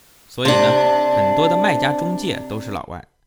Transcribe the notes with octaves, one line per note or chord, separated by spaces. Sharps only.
C3 D4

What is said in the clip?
所以呢很多的卖家中介都是老外，